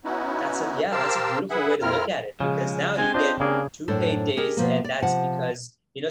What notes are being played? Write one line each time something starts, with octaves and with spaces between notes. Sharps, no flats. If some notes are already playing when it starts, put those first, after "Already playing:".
B3 C#4 D#4 E4 F#4
G4 A#4 C5 F5 A5 E6
G#4 B4 E5 F#5
F2 C4 E4 F4 A#4 F6
C#3 F3 G#3
G#3 C4 G4 G#5
D4 F4 C5 D#5
C#3 A#3 D4 G#4
F#2 A2 D4 A4 C5
G4 G#4 A#4 D#5
B2 F3 A#3
D5
C3 F3 F4 F#5 A5